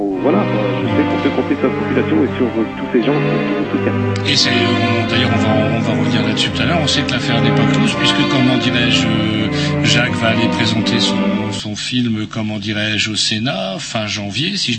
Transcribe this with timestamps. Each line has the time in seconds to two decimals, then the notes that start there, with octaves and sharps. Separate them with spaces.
0.13 B2 G3 C4 D#4
0.85 G2 F3 B3 D4
1.54 G2 D3 G#3
2.26 C3 G3 D4
2.97 D3 G#3 B3 F4
3.67 G#2 G3 B3
4.38 G#2 G3 B3 D4 F4
5.08 G2 D3 G#3 C4
5.80 C3 D#3 G#3 B3
6.50 F2 D3 G3 C4
7.21 F2 D3 G#3 C4
7.92 B2 G3 D4 F4
8.63 F2 D3 F3 C4
9.34 F2 D3 G3
10.05 G2 F3 B3 D#4
10.75 G#2 G3 B3 D4